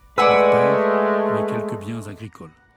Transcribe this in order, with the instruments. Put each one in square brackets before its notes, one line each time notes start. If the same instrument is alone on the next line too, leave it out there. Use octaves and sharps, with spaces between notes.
[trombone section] G#3 A3 [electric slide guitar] B4 D5 [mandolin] F#5 G#5 E6